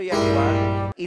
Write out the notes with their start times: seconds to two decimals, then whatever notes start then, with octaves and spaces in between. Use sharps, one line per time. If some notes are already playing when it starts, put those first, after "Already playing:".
0.12 A#1 G2 G3 G#3 D#4 E4 G4 A#4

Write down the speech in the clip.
y a Juan y